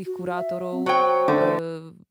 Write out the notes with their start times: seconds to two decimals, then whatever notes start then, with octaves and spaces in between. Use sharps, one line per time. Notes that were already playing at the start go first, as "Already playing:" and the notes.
0.06 F#4
0.36 E5
0.72 C4
0.86 F#3 C5 G5
1.28 D3 A3